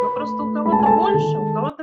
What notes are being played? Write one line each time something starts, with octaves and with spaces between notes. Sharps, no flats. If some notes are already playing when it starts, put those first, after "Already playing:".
Already playing: B4 B5
A3
A3
G#3 B5
A5
G#5
G#3 A4 A5
D#3
G#3